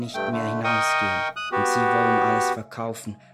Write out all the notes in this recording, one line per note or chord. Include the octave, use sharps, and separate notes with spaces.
G2 A3 G5
D3 A3
A#4 D#5 G5 C#6 D#6
D#6 F#6
B3 F#4 G4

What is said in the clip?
nicht mehr hinausgehen und Sie wollen alles verkaufen,